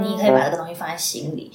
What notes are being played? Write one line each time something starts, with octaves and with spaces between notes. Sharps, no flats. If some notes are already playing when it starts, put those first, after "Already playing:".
Already playing: A3
C3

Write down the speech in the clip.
你可以把这个东西放在心里。